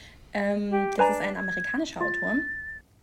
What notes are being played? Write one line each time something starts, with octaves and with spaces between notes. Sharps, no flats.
G4
D4 B4 G#5 A#5
G#6
F4 A6